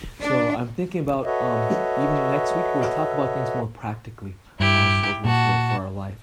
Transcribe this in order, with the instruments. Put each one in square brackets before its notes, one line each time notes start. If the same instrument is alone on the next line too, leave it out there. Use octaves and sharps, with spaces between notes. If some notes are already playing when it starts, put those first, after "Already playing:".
[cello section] D4
[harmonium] F#4 A4 B4 C#5 D#5 E5
[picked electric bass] G2 [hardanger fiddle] E4 G4
[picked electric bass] A#2 [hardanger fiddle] F#4 A5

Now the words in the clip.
So I'm thinking about um, even next week we'll talk about things more practically, also as well for for our life.